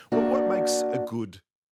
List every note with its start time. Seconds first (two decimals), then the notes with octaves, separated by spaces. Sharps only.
0.12 A#3 D4 F#4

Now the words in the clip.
What what makes a good